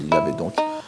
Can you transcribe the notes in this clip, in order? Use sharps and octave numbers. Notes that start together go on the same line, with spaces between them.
E4
D#4